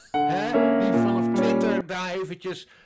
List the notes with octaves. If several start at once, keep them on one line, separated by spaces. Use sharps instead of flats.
D3 F#5
A#3 C#4 E5
A#2
G3 C#4